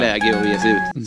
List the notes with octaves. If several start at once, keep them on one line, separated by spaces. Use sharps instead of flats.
F#3 G#5
F#5
G#5
A5
G#5